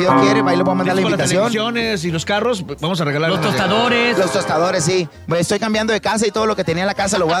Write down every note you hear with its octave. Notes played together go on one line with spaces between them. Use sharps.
C3 C#4
G#2 C3 E3 E4 G#4 G5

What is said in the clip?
Dios quiere. Ahí le voy a mandar la las invitación. televisiones y los carros, vamos a regalar Los Jackie tostadores. Los tostadores, sí. Estoy cambiando de casa y todo lo que tenía en la casa lo voy a